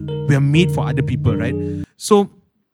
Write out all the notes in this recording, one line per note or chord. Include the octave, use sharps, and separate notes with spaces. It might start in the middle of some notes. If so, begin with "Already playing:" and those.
Already playing: F2 D3 G#3 D#4
A#4
F2 D3 G#3 D#4 A#4
F#2 D#3 F#3 D4 A#4
G#4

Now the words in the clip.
we are made for other people right so